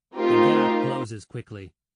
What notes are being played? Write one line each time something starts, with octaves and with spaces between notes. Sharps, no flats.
A3 C4 D#4 F4 G4 A#4